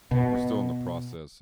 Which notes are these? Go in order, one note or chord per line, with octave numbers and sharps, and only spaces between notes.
B2